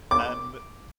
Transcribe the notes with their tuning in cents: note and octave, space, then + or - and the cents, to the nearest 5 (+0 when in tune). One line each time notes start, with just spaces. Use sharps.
D6 +0